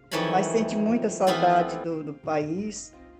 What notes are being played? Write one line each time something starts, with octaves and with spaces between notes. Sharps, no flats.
F2 D#3 E3 C#5 A5 B5
E3 A3 B3 C4 E4 F4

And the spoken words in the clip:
mas sente muita saudade do, do país,